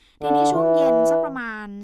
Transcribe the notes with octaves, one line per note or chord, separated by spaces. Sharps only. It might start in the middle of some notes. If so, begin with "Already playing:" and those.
D3
E3